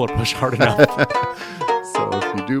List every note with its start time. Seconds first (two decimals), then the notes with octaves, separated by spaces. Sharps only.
0.08 D3
0.35 D3
0.62 G#3
0.88 B3
1.10 D5
1.14 F3 B3 B4
1.41 F3
1.61 B4
1.68 F#3 A#3 A#4
1.95 G#3 A#3 G#4
2.12 F#4
2.21 D3 F3 F4
2.38 D4